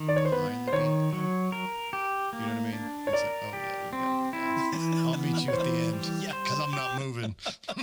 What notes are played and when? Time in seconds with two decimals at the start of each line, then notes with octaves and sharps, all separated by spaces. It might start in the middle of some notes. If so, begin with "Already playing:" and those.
Already playing: D#3
0.08 D5
0.16 C#5
0.25 C5
0.32 B3 B4
0.67 C5
0.72 D#3 C#5
1.13 F#3
1.52 A#4
1.93 G4
2.33 A#3
2.73 D4
3.07 C#5
3.13 A#4 D5
3.53 G4
3.93 C4
4.33 E4
4.73 E3
5.13 B3
5.48 C#5
5.53 E3 C5
5.93 G3
6.33 C5
6.73 G4